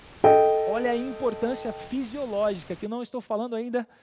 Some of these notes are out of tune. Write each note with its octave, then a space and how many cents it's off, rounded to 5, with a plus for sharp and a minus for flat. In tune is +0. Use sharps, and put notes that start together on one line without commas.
A4 +0 D#5 +0 G5 -10